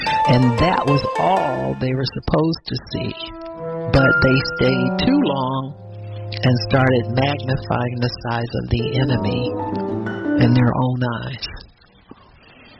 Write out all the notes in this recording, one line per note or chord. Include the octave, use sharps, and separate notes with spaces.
A5
D5
A#4
C5
C5
A4
F4
E4
E3
F6
F#3 G3
G#2 F3
A4
D4
F#2
B3
G#2
A5
G3
A2
F#6
D4
G#2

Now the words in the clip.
And that was all they were supposed to see. But they stayed too long and started magnifying the size of the enemy in their own eyes.